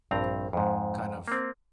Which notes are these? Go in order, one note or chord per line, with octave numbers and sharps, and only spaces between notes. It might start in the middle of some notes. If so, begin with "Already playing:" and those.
A#1 G2 C4 A#5
F2 G#2
A#3 C4